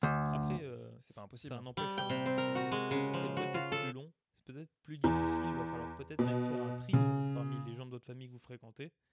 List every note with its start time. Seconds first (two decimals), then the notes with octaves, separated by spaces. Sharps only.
0.03 D2
1.77 G3
1.98 G5
2.10 C3
2.26 C4
2.38 A#4
2.55 F#4
2.72 G#3
2.91 C#3
3.14 F3
3.37 F#4
3.54 F4
3.72 A4
5.04 E2
6.19 B2
6.93 C#3